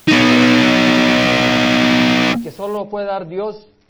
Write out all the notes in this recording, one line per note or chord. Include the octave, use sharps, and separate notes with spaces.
B3 D#4